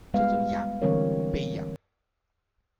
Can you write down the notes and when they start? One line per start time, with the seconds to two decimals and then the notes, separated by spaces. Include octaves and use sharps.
0.14 G3 G#3 B3 B4 F5
0.82 D3 E3 G3 C4 A#4 C#5